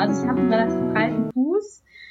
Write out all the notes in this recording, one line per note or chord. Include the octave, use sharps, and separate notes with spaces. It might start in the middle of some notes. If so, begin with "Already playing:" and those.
Already playing: C#3 F#3
C#4
E2
F#3
B3
E4
B2
D#3
A3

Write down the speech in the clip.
also ich habe einen relativ breiten Fuß